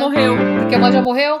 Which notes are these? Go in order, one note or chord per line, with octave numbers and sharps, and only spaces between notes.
A2
G3 D4 G4 C5
A2
G3 D4 G4 C5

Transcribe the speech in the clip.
morreu. Porque a mãe já morreu.